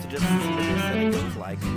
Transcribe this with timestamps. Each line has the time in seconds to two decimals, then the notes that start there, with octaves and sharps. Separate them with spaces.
0.23 F#3
0.41 E3
0.58 E3
0.76 G3
0.93 A3